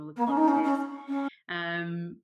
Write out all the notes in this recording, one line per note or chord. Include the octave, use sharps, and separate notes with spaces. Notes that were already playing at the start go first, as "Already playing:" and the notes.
A#3
C#4
D#4
C#4
C#4
C#4